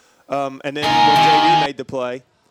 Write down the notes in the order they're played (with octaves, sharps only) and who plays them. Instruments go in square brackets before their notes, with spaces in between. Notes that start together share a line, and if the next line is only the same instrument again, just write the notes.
[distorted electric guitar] C#2 A#4 [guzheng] A#3 D#4 F4 [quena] G#5
[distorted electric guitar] D#3 [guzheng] B3 E4 G4